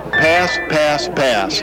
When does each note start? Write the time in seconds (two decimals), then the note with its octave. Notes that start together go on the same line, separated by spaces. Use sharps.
0.13 A6
0.24 D7
0.36 B6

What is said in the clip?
Pass, pass, pass.